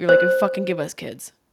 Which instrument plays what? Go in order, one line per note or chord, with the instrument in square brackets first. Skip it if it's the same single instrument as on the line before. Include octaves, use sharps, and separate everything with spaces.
[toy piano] C5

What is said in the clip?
You're like, fucking give us kids.